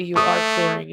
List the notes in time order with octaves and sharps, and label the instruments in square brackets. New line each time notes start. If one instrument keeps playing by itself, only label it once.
[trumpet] A3 [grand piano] C#6 D#6